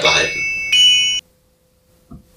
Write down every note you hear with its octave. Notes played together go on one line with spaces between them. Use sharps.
C#7 E7
D#7 F#7